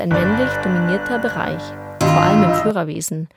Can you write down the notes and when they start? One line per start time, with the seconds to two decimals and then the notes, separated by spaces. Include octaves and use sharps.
0.11 G1 D5 F#6
2.01 G#1 G2 D#3 F4 D#5 G5 E6
2.47 D#5